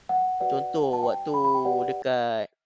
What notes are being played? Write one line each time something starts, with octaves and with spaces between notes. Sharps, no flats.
F#5
F#4 B4 D5 F#5
A5
G5
B5
B5
G5
G4 B4 D5 F#5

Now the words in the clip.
Contoh waktu dekat